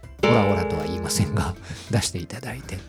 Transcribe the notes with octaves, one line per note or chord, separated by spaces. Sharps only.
G#3 A4 A#4 D5